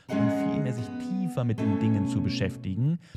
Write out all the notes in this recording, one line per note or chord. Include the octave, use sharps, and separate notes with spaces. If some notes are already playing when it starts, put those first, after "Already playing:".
G#3 C#4 G#4 D#5 F#5 A#5
B3
B2 A3 C#4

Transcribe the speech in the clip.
sondern vielmehr sich tiefer mit den Dingen zu beschäftigen,